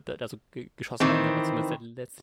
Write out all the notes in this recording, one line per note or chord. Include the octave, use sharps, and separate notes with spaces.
D#3 E3 C4